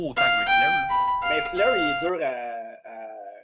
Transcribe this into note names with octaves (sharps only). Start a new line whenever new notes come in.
F5
G5
B5
F5
F5